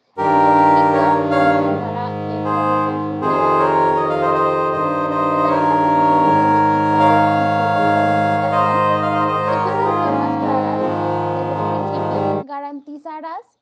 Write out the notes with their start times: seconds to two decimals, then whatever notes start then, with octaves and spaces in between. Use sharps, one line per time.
0.17 G2 D#3 G4 A#4
0.94 A#4 C#5
1.31 C#5 F5
1.69 G#2 D#3
2.44 G#4 C5
3.20 F2 C3 D#3 G#4 C5
3.58 A#4 C#5
3.97 D#5
4.10 F5
4.21 C5 D#5
4.35 C5 D#5
4.72 G2 D#3 C5 D#5
5.10 C5 D#5
5.37 D#5
5.48 A#4 C#5
6.24 G#2 D#3
7.00 C#5 F5
7.76 G#2 D#3
8.42 C#5
8.52 C5 D#5
8.91 D#5
9.02 F5
9.14 C5 D#5
9.28 G#2 D#3 C5 D#5
9.46 A#4 C#5
9.65 G4 A#4
9.80 G4
9.84 F4 G#4
10.04 A#3 C#4
10.41 G#3 C4
10.79 G#2 D#3 F3 G#3
11.55 F3
11.75 G3
11.93 F3 G#3
12.12 G3